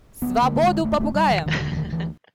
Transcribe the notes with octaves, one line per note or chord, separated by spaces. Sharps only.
D2 B3
D3 A#3
E1 G#3
E1 A3
E1 A3
G3
E1
D#3
E1 D#3
D3
D2
E3
D#3
D3
E3